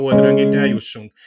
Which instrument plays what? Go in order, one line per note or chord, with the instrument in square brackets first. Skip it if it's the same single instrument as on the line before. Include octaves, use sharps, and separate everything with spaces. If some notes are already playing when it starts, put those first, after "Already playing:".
[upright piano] C#3 C#4 [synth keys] G#3